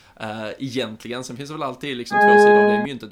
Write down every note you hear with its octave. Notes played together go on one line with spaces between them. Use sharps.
G#3 G#5